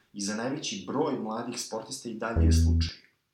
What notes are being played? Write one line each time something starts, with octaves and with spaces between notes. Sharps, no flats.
E2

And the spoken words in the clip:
i za najveći broj mladih sportista i dalje je slučaj.